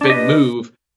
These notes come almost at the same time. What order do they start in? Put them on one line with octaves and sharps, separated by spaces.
D4 G4 D#5 B4